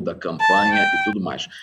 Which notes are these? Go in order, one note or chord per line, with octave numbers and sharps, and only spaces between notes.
A5
G5